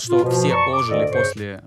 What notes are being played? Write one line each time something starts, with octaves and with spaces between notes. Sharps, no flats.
F4
B2 F3
D5 A5 A#5 C#6
D6
D2 D#3 A4 D5 D#5
C#3 C5 C#6